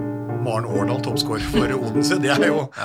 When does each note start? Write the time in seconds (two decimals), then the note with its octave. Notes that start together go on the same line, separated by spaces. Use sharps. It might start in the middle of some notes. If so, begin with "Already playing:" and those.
Already playing: A#2 G#3 D4
0.29 A#2
0.70 G#3 D4
1.12 D3
1.53 G#3 D4
1.95 D3
2.36 G#3 D4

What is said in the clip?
Maren Årdal toppskårer for Odense. Det er, jo,